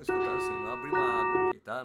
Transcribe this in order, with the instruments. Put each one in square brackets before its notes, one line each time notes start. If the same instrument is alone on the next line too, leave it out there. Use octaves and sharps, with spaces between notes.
[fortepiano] F#4 [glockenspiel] A#5 D6 F#6 A#6 E7
[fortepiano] F#4 [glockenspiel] A#5 D6 F#6 A#6 E7
[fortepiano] F#4